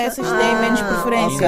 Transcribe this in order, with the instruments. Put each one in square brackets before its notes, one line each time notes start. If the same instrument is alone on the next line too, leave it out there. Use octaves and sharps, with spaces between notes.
[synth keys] E3 F#4
[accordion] G#3 B3 A#4
[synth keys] G3 [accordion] A#3
[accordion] C5 D5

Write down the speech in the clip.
essas que têm menos Ah, preferência.